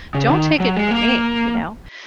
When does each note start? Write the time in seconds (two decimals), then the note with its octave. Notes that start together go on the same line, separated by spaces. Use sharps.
0.15 C#3
0.29 D#3
0.60 F#3
0.77 G#3
0.91 A#3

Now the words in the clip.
don't take it from me, you know.